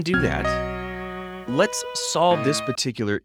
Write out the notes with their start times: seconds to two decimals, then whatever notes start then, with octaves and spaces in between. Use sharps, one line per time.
0.14 B1 F#3 C4 F6 G#6
0.45 D#5
1.49 B4
2.31 A2 D#5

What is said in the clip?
do that, let's solve this particular